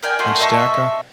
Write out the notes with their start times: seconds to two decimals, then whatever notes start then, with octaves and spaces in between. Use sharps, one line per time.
0.03 A#4 D5 G5 G#5
0.19 A3 F#4 D#5 C6
0.40 D#5 E5 A5 C#6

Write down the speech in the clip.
und stärker.